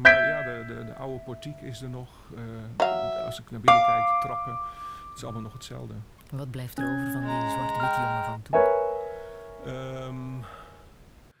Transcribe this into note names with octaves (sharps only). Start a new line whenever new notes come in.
E5 G6 G#6 B6 D7
F#3 E5 F5
F5 D6
C#4 G#6
G#3 A#5
G5 F6
A#4 B4 C#5 E5 G#5